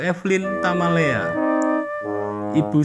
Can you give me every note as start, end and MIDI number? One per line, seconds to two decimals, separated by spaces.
0.42 1.29 40
0.42 2.30 74
1.34 1.78 60
1.34 1.78 63
2.03 2.73 44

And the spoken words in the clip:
Evelyn Tamalea, Ibu